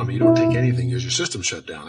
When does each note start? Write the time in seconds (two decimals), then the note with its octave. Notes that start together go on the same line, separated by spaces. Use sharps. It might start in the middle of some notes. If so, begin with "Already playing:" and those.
Already playing: B2
0.21 E4
0.49 B2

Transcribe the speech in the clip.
on me. You don't take anything because your system shut down.